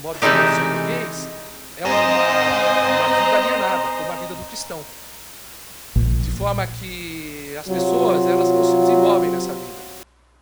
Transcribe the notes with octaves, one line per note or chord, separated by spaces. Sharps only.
C3 E3 G#3 A3 D#4 G4
C4 C5 D#5 G#5 A#5
A#1
C3 F#3 F4